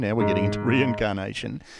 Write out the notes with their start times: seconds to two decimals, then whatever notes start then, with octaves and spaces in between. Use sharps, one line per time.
0.20 G#2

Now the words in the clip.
Now we're getting into reincarnation